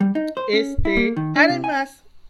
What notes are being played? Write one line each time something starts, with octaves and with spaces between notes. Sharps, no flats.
G3
D#4
C5
C#4
E4
A#3
D#3
D4
C3
G#5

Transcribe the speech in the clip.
Este, además,